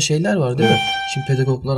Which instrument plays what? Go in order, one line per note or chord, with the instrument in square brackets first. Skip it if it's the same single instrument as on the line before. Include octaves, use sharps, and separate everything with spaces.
[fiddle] G5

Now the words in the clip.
şeyler var değil mi? Evet. Şimdi pedagoglar